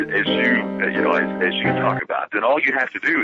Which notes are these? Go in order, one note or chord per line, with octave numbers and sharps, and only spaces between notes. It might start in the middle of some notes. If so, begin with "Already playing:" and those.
Already playing: D#3 A3
G3 C4 D#4 A4
G3 C4 D#4 A4
C3 F#3 C4 D#4 G4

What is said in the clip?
as you you know as, as you talk about, then all you have to do